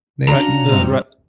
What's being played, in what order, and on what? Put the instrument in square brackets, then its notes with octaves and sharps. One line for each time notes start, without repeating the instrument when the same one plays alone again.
[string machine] C#4 F#4 [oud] D4 F4 [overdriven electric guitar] A#5
[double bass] G3 C4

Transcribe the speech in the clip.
Nation? Ri äh,